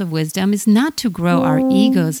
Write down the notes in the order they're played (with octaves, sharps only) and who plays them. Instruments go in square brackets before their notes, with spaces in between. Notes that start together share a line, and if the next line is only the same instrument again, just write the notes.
[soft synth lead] C4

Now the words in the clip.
of wisdom is not to grow our egos